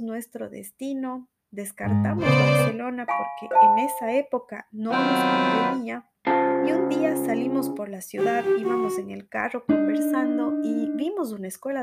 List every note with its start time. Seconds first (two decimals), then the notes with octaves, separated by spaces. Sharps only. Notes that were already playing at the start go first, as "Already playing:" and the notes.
1.83 G#2
2.22 C#3 B3 C5 D5
3.08 F5 G#5 B5 C#6
3.51 C5 E5 A5
4.91 D#3 F#3 B3 C4 F4 B4
6.27 C#3 F4 C5 F5 A5
8.19 G4
8.64 F#4
9.70 D4 D#4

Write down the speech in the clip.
nuestro destino, descartamos Barcelona porque en esa época no nos convenía y un día salimos por la ciudad, íbamos en el carro conversando y vimos una escuela